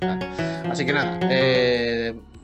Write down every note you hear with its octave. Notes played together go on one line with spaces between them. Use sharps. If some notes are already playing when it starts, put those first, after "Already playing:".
F#3
C#4
E3
F3
G#4
F3
F#3
C3
C#4